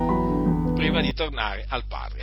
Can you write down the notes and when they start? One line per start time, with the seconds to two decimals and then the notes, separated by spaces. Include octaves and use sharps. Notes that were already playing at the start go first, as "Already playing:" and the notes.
Already playing: E2 E3 B3 G5 A#5
0.09 F#3 B5
0.28 D3
0.46 E2
0.65 B3
0.83 G3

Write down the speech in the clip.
prima di tornare al Padre.